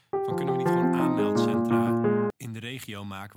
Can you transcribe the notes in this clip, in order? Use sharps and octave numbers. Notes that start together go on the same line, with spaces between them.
G4
F3
G4
F3
C4
D#4
G#3
A#2
A#2
A#2
A#2
G#3